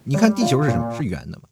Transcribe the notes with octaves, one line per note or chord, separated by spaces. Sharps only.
G3
F4
A#2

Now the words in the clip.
你看地球是什么？是圆的嘛？